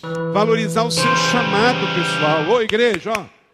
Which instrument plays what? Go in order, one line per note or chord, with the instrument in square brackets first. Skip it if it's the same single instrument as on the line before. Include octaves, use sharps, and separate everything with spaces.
[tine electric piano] E3 B4
[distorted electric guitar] C#3 G3 [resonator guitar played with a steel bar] C5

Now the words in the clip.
valorizar o seu chamado pessoal. Ô igreja, ó,